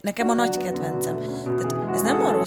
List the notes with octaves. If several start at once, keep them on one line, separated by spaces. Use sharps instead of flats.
D4 F#4
F#3
B3
D3
B2
A3
C#4
B2
E3 G#4
G#3
F#4
C#4
G#4
A4
E3
A4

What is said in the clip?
nekem a nagy kedvencem. Tehát ez nem arról